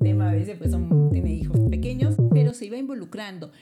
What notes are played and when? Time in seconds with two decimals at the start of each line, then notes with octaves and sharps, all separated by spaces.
0.01 G#2
0.65 D#2
0.91 D3
1.11 F2
1.24 C#2
1.41 G1
1.54 A2
1.67 D2
1.83 E1
2.02 G#2
2.19 A#2
2.31 D3